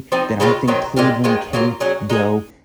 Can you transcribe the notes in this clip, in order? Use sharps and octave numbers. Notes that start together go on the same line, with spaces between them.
F3 C4 D#4
C#3 G#3 C4 F4
D#3 F#3 C4 D#4
A#2 G#3 C4 F4
D#3 G#3 C4 F4
C#3 F#3 A#3 F4
F#3 C#4 G#4
G#3 D#4 G#4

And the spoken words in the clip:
then I think Cleveland can go